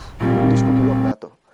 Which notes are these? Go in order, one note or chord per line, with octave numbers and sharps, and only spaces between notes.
A#1 A#2 G3 A#3 C4